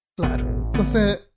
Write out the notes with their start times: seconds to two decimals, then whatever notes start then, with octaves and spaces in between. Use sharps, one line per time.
0.22 E1 A1 B3
0.74 D3 B3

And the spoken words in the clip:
Claro. Entonces,